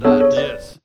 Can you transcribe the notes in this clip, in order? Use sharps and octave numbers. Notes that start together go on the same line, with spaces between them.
B3 D4 G#4 A4 C#5
A4 C#5
B4 D5